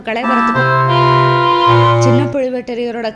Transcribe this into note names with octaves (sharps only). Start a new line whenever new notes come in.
A#3 E4 G4 A5
C3 E4 C5
F4 A#4 B4
A#2